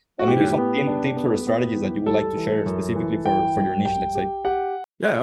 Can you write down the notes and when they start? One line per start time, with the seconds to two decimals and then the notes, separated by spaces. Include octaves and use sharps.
0.19 F#4
0.28 A2 G4
0.58 B3
0.87 D4
1.16 B3
1.47 B3
1.76 E3
2.06 G3 A4
2.36 E3
2.66 F#2
2.95 E3
3.25 E3 G5
3.56 F#2
3.85 G3 G5
4.15 G4
4.45 G4 F#5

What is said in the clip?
but maybe yeah. some tips or strategies that you would like to share specifically for for your niche, let's say. Yeah.